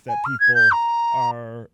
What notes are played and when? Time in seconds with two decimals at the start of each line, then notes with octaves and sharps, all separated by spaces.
0.08 G#5
0.24 F6
0.40 G#6
0.54 G6
0.71 A#5